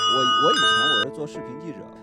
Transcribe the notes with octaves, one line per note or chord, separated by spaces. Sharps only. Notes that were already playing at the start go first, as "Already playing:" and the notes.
Already playing: D#6 F#6
D#6 G6